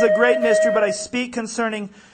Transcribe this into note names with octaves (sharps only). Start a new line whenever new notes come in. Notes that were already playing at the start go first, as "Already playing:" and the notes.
Already playing: D#5
D#5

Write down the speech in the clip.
a great mystery, but I speak concerning